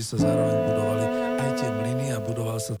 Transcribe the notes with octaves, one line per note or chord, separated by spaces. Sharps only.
E3 B3 C#4 D4 A4 C5 E5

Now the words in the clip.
sa zároveň budovali aj tie mlyny a budoval sa